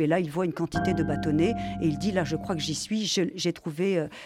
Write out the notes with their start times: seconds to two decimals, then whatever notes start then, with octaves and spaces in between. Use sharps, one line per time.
0.74 A1 G2 E3 F5 G6